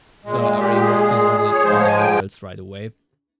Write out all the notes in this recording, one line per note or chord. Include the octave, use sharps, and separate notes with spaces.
A#2 G#3
G4
G4
G#4
C#5
G#2 F3 G#3 C5
C#5
G#5
G5